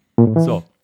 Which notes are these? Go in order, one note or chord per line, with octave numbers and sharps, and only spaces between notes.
A#2
A2
E3